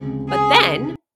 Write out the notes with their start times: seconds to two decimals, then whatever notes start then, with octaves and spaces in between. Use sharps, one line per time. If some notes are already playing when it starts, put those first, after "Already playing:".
Already playing: D2 C#3 F3 G#3 C4
0.28 G#4
0.71 C3 D#3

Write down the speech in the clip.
But then